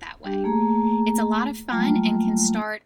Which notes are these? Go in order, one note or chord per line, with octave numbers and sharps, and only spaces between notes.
G3 D4 G4
A3 A#3 G#4 A#5
F#3 G3 A3 A#3 F4